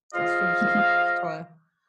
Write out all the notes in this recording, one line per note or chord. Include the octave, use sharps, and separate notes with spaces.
F3 F4 G#4 D#5 F5